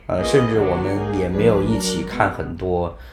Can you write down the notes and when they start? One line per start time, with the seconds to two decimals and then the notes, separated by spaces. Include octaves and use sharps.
0.18 A#3 F4 G#4 B4 D#5
0.56 D3 F#3 B3 D4 F#4
0.93 A#3 D#4 G#4
1.31 F3 G#3 D4 G#4 B4
1.69 F#3 D4 F#4 A#4
2.07 B2 G#3 B3